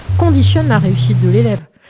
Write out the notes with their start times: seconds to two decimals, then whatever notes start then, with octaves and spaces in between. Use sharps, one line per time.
0.09 F#2
0.25 F#2
0.40 G2
0.57 B2
0.73 D#3
0.88 B2